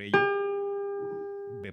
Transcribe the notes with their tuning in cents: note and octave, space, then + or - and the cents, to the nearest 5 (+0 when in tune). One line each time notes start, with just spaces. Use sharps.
G4 +40